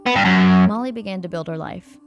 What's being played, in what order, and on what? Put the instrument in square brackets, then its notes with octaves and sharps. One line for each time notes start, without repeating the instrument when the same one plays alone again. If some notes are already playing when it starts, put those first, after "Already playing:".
[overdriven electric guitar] B3
G2
F#2